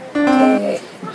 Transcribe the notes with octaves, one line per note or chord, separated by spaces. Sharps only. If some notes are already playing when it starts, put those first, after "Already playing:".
D4
C4